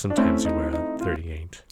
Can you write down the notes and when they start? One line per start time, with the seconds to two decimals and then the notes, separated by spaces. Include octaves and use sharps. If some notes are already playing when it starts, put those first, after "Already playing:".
0.10 D4
0.17 A3 C4 C#4 E4
0.45 D#4
0.73 D#4
1.01 F4